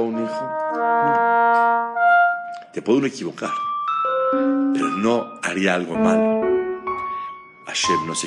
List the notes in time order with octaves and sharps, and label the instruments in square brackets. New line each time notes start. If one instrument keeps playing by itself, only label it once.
[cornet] D#4
A#3
F5
[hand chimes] D6
E6
C5
C#4
D#6
[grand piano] A3
F#4
C#6
C6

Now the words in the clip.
a un hijo? No. Te puedo equivocar, pero no haría algo malo. Hashem no se